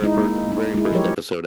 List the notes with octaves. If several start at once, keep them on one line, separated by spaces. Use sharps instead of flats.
G#3 D#4 E4
G#3 A#3
D#4
G#3 E4
F3 F#3 G4 A#4 C#5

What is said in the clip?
our first, very first episode